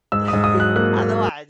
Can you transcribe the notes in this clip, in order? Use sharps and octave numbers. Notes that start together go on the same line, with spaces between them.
G#2 E6
D#6
G#2
D#6
F#3
F#6
A#3 F#6
A#3